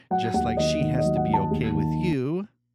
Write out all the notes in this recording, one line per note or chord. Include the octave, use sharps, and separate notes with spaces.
F#3 F#5
D#2 F#5
D#3 D#5
D#3
D#5
F#3
F#5
D#3
A5
D#2
D#3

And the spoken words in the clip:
just like she has to be okay with you